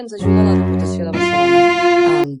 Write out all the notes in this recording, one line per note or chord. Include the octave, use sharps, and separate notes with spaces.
F#2
F4